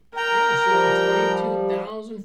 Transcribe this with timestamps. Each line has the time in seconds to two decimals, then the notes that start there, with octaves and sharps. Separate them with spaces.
0.17 A#4 G5 A#5
0.71 F3 G3 G4